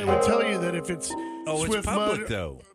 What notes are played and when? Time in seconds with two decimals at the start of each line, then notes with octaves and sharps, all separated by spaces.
0.07 G#3 C4 A#4 C#5 F#5
1.10 E4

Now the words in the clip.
it would tell you that if it's Oh, it's Swift public, Mud, though.